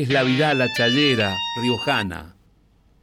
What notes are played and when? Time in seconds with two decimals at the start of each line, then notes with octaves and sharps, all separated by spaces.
0.11 D#3
0.52 A5
0.76 D5
1.21 A#5